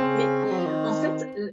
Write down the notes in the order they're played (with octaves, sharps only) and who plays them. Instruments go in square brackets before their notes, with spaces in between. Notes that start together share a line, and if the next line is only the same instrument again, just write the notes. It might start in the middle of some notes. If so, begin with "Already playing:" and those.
Already playing: [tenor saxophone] C#3 [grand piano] C4
[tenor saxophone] G#3
F#3
F3
D#3